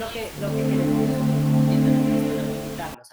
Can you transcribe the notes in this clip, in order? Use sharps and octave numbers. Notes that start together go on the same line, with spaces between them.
D3 A3 C4